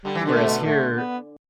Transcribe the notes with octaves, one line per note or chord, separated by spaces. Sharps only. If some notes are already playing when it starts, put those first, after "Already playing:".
D3 G3
E3
D3
A3
A3
B3